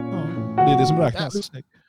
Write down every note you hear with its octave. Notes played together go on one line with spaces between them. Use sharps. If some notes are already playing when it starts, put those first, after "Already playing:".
Already playing: A#2 C#4 C#5
E3
A2
F3 F#4 F#5
D3